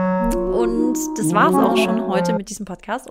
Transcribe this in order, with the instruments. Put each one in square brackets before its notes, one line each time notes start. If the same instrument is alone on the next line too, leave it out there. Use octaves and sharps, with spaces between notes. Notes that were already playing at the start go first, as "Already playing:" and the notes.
Already playing: [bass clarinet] F#3
[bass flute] A#3
F4
F#4
F4
D#4
D#3
F3
F#3
[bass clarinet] C#4
[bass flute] A3 [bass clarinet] C4
[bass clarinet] A#3
[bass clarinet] A3 [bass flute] F#4
[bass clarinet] F#3
F3